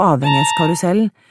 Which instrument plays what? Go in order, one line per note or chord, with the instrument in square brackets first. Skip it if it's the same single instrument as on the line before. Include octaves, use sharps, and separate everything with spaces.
[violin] A5 A#5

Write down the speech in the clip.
avhengighetskarusellen